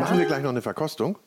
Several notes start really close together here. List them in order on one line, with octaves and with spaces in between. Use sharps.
G#4 F4 G5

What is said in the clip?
Machen wir gleich noch eine Verkostung?